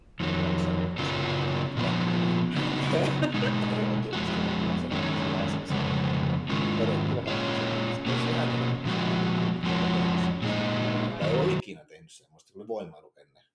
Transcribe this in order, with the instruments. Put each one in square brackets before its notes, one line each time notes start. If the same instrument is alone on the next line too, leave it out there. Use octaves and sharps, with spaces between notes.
[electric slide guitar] F2 D#3 F#3
F#2 C#3 F#3 B3 F4
A#2 F3 B3 F4
C#3 F#3 B3 D#4 F#4
B2 G#3 D#4
F2 C#3 G#3 B3 F#4
F#2 D#3 G#3 C#4
F2 C#3 G#3 B3
G#2 D#3 G#3 C#4 F4
A#2 G#3 C#4 F4
B2 A#3 C#4 F#4
A#2 F3 G#3 B3 F#4
F2 F3 G#3 C#4 F#4
A#2 G#3 D#4
F#2 D#3 F#3